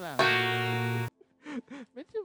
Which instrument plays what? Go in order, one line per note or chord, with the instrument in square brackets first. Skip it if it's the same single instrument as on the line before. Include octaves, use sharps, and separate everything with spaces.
[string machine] A#2 [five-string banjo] A3 D#4 [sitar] A#3 F#4